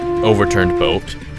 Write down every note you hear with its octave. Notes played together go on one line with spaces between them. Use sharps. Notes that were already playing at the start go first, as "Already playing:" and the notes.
Already playing: F4
F4